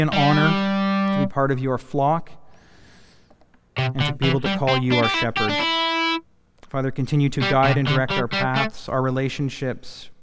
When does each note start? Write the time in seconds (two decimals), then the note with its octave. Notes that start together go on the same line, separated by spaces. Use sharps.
0.13 G3
3.78 C3
4.00 D3
4.24 E3
4.46 G3
4.68 C4
4.92 D4
5.04 G4
5.14 E4
5.37 G4
5.50 D4
5.60 E4
7.42 G3
7.65 C3
7.88 D3
8.11 G3
8.33 G3
8.56 A3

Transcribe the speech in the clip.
an honor to be part of your flock and to be able to call you our shepherd. Father, continue to guide and direct our paths, our relationships,